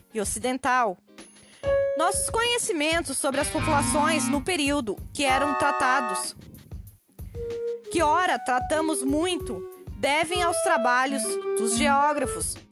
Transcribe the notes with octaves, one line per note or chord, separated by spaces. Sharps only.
C#5
G3
G#1 A#2
C4
F#4 D#5 A5
A#4
G#4
F#5
G4
F#4
G#4
E5
A3
G4
G4
A#3
D5
A4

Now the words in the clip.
e Ocidental. Nossos conhecimentos sobre as populações no período que eram tratados, que ora tratamos muito, devem aos trabalhos dos geógrafos,